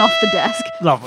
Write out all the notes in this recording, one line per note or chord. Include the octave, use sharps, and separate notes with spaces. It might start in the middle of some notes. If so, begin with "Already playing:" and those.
Already playing: E5